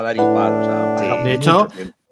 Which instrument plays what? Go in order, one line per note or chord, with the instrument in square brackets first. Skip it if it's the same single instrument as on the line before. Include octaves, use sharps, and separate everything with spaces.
[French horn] A2 [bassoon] D4 [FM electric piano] E4 B4 F#5